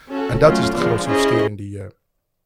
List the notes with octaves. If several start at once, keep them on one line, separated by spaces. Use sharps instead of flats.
C#4 F#4 A4
F#3 A3 C#4 F4
F3 G#3 B3 D4 F4
C#4 E4 G#4 C5 D#5